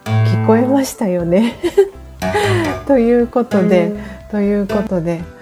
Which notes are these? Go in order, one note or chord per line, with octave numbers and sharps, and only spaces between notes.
A2
F#2
G#2
F#2
G#3
A3